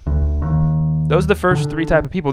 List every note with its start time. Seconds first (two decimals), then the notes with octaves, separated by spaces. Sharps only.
0.07 D2
0.42 D#2
1.51 D3